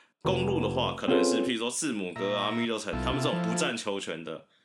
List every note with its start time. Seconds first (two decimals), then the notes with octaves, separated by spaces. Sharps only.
0.25 F1
1.08 C4 C#4 F4 G#4 A4 B4
2.16 A#2 E5 A#5
2.93 B1 E4 F4 A4
3.13 C3
3.32 F3